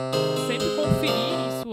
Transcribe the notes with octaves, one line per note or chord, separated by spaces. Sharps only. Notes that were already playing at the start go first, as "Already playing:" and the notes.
Already playing: C3
D#3 G#4 C5
C4
G#3 C5 D#5
C3
F3 A#4 D5
C3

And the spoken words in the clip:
sempre conferir isso